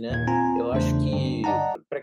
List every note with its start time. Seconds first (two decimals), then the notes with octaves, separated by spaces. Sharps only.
0.10 D#2 A#2 G#6
0.27 C4 F4 G#5 A#5
0.72 E2 C#3 A3 D4 C5
1.13 G2 D3
1.44 D5 D#5 F#5 A5 A#5